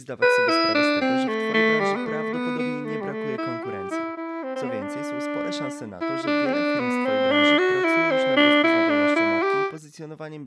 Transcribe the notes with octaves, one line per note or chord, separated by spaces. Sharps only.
B4
E4
D4
C4
A3
A3
G3
B3
A3
B3
B3
A3
G3
A3
E4
G4
E4
E4
C4
C4
B3
C4
D4
E4
E4
D4
C4
D4
B3
C4
D4
F#4
E4
C4
D4
E4
D4
E4
G4